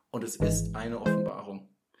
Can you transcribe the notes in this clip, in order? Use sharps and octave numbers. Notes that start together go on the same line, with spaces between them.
G#1 G#2 E3 G#3
E3 G#3 C5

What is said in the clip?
Und es ist eine Offenbarung.